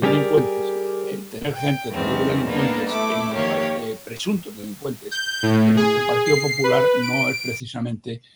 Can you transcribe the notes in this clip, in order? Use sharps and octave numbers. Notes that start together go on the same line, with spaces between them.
G3 G4 G#4 A#4 D5
G5
E2 G#2 D#3 F#3 C4 C#4
G3 A#3 B3 D4 D#4
A3 E4 D6
F2 D#3 A#3 G4 C#5
G6
A2
G#4
C7
B4
D7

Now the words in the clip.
delincuentes. Eh, tener gente, tener delincuentes en el presuntos delincuentes en el Partido Popular no es precisamente